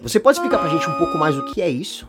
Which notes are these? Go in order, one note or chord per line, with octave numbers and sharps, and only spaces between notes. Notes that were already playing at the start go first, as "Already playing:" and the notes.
F4
C#4 D#6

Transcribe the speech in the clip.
Você pode explicar pra gente um pouco mais o que é isso?